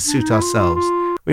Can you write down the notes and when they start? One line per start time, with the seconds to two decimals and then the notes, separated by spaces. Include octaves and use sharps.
0.07 D4
0.19 D#4
0.30 E4
0.41 F4
0.59 F4
0.76 F4